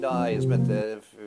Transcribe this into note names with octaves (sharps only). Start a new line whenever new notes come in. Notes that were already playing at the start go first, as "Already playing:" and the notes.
Already playing: F4
F3 C4
C3
F3 A#3